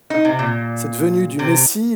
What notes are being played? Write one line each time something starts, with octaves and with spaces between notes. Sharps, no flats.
D#4
C3
A#2
C3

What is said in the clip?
Cette venue du Messie,